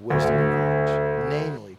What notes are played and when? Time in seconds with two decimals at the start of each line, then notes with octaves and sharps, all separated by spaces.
0.10 D2